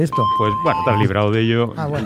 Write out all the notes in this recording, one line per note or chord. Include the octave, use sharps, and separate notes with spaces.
C6
A5